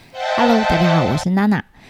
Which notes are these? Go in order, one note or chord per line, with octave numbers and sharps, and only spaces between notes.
C5 D#5 E5 F#5 G5 A5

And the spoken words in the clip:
Hello，大家好，我是娜娜。